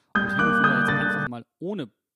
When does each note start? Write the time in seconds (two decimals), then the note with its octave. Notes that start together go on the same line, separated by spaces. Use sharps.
0.15 G3 D#6 G6
0.39 A#3 D6 F#6
0.63 D3 D#6 G6
0.88 D3 F#6 A6